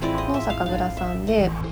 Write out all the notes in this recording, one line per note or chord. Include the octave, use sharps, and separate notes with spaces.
F3 G#3 C4 E4 D5
D#5
E5
F5
F5
E5
D#5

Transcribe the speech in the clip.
の酒蔵さんで